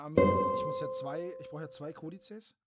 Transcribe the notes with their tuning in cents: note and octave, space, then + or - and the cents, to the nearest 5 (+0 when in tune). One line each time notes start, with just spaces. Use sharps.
C5 -10